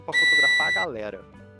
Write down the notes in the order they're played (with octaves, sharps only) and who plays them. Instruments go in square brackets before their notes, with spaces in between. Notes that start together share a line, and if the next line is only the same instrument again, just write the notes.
[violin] B6